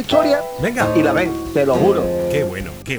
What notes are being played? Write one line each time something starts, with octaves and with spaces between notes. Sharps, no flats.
B4 E5 G5
A2 D#4 C5 C#5
F#4
F2 F3 G3 G#3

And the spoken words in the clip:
historia Venga. y la ven, te lo juro. Qué bueno, qué